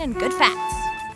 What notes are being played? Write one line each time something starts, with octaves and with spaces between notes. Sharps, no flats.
F#4
A5